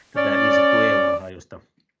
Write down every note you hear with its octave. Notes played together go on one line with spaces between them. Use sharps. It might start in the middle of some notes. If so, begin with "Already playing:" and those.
C#4 D5